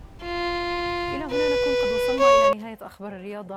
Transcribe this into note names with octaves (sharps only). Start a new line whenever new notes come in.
F4
B4
C#5